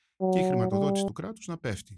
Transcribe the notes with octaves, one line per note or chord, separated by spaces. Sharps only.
F#3
G3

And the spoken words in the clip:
και η χρηματοδότηση του κράτους να πέφτει.